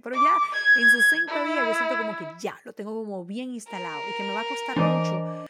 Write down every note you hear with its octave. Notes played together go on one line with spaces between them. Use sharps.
D6
G#6
E4
A#4
E3 D4 C5 D#5